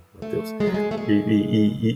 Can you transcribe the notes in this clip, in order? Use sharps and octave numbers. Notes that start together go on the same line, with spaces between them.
A3
G#3
F#3
G#3
A3
G#3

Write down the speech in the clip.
Matheus? E, e,